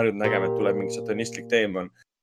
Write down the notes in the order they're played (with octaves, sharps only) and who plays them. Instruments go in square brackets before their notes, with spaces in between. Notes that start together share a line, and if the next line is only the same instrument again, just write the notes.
[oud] A#2 G4 A#4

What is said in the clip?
harjunud nägema, et tuleb mingi satanistlik teemon.